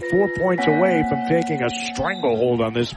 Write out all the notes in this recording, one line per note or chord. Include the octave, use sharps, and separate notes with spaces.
F4 B4 A#6
A#3 C4 C#5 F#5 G#5 B6